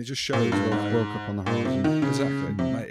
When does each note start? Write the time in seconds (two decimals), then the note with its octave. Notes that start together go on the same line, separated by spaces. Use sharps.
0.33 A#2
0.52 G2
0.72 G#2
1.46 A#2
1.65 C3
1.84 D#3
2.02 C#3
2.59 C3